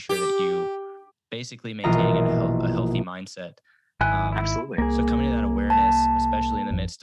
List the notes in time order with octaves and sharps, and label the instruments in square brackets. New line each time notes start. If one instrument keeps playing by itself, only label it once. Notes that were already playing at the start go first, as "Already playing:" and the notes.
[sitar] G4
[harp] A#1 B2 E3 F4 D#5 A#5
[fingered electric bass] G#1 G#2 D#3 [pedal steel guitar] E4 G#5 F#6
[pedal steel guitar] E4
[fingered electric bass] C2 [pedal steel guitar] A#3 G#4
[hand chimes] A5
[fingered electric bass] G#1 F2 F3